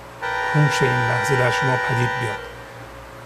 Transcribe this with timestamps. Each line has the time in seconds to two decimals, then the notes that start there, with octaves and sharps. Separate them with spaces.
0.22 A#4 B4 G5 A5 A#5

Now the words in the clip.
هوش این لحظه در شما پدید بیاد.